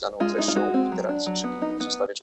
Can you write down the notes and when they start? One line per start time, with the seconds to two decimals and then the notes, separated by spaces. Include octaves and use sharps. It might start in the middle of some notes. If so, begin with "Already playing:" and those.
0.20 G#3 F4
0.38 D#4 E4
0.48 F4
0.55 G#3 F#4
0.74 C4
0.92 F#3
1.09 D4
1.26 F#3
1.44 B3
1.62 D#4
1.80 B3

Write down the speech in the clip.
daną treścią w interakcję, czyli zostawiać